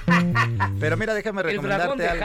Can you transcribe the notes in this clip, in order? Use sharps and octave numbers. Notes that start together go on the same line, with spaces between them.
F3
A#2
G2
A2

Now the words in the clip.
Pero mira, déjame El recomendarte dragón de algo.